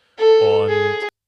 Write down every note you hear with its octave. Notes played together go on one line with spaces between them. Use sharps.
A4
G#4